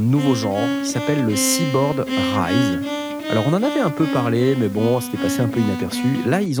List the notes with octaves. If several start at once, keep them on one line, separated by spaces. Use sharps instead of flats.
C4
C#4
D4
C4
C4
C#4
D4
D#4
D4
C#4
C4
B3
C#4
B3
B3